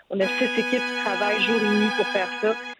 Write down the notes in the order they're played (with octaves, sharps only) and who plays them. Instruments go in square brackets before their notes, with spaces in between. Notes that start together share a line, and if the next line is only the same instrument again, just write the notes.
[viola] B3 G#5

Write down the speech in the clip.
On a six équipes qui travaillent jour et nuit pour faire ça.